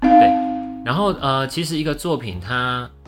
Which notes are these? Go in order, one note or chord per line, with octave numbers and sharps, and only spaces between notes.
C4 D#4 F5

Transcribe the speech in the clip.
对，然后呃，其实一个作品它。